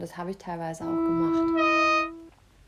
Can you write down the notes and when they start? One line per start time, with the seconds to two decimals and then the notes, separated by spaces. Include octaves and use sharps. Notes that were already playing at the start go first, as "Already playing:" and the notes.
0.84 E4
1.57 D#5